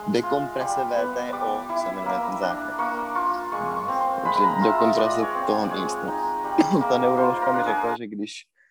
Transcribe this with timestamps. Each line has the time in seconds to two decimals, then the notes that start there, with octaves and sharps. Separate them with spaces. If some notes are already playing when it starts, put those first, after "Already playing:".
Already playing: G#3 C6
0.23 F4
0.60 G3
0.96 B3
1.33 G3 D6
1.69 E4
2.06 A#3
2.42 D4
2.79 A#3 C#6
3.15 F4 C#6
3.52 G#3 C#6
3.76 C#6
3.88 C4
4.01 C6
4.25 G#3 B5
4.35 B5
4.43 A#5
4.61 F4 E5
4.80 D#5
4.98 G#3 D5
5.22 C#5
5.35 C4
5.63 D5
5.71 G#3 C#5
6.07 D#4
6.44 G3
6.81 A#3
7.17 F4 C5
7.41 A#4
7.54 D4
7.66 G#4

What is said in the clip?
Dekomprese VTO se jmenuje ten zákrek. Nice. Takže dekomprese toho místa. Ta neuroložka mi řekla, že když